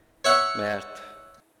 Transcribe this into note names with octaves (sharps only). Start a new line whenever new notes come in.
C#5 E5 F#5